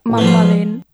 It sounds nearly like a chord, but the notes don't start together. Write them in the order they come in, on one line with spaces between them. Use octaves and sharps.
B3 F3 G3 F4